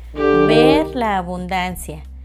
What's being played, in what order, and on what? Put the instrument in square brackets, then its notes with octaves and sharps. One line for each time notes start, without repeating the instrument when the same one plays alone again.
[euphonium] D3 [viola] G4
[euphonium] D#3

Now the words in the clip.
ver la abundancia,